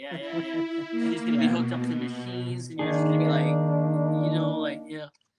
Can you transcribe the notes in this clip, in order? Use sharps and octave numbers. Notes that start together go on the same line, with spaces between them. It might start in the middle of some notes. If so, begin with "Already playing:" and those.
E4
A#3
B2
D#3 A#3 D4 D#4 G#4